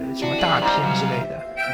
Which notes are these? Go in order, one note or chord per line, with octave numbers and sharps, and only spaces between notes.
D4 F#4
F2 G#4 F#7
G#2 G3 E4 D5 A#5
C2 F#3 F5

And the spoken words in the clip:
什么大片之类的？